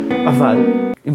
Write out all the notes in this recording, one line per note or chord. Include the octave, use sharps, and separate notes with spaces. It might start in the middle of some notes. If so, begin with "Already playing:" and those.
Already playing: A3 C#4 E4 G#4 C#5
B3
G3 A#3 C#4 F#4 A#4